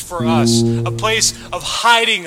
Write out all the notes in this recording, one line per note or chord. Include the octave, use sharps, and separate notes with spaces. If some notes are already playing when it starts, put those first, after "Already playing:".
A#2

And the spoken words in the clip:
for us, a place of hiding,